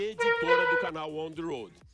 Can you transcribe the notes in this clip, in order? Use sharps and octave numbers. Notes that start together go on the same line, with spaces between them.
A#4
B4